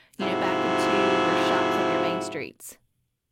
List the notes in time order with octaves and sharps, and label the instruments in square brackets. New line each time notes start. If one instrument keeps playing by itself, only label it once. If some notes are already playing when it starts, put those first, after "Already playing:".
[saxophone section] G#2 C3 F3 E4 F#4